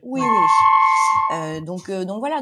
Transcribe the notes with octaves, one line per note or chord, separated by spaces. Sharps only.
A5 C6 C#6